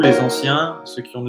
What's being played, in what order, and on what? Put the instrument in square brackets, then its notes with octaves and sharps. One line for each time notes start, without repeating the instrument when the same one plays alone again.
[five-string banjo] A#3 D#4 F#4 A#4 C#5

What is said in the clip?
les anciens, ceux qui ont de